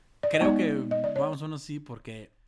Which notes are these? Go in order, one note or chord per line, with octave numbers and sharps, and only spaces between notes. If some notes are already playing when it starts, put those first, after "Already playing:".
D5
D#5
G#3 B3 D#4 D5
D#5
D5
C#5